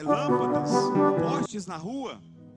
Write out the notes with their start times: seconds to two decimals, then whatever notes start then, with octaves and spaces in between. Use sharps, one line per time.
0.06 D3 D4
0.28 B2 B3
0.50 D3 D4
0.68 A3
0.72 G3 B3
0.95 G3 D4
1.17 E3